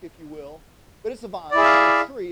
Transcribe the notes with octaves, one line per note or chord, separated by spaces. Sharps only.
E4 G#4 D5 E5 F5